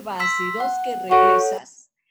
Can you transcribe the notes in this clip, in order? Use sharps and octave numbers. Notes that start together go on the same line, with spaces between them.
C6 E6 B6
F#5
F#4 A4 C#5 F#5